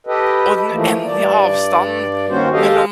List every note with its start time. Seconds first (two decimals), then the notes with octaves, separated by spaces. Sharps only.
0.07 G4 A4 B4 D#5
0.72 E3 F3 A3 A#3
1.05 G2 D5
2.30 D#3 A#3 C#4 F#4 C5
2.52 G4 A4 D#5 F5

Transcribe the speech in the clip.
og den uendelige avstanden mellom